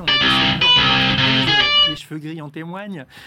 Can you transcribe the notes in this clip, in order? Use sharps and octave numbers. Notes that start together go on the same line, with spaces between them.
D5
C2
B4
C2
C3
G#4
D5